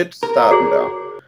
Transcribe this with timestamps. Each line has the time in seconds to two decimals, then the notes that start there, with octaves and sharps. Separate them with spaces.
0.23 A#4
0.51 F#4 G#4 C#5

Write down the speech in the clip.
lidt starten der,